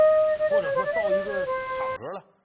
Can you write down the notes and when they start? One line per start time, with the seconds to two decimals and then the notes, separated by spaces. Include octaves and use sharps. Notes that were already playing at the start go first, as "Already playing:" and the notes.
Already playing: D#5
0.37 D#5
0.49 D5
0.61 C#5
0.73 C5
0.82 D5
0.91 E5
1.00 D#5
1.08 D5
1.26 C#5
1.45 C5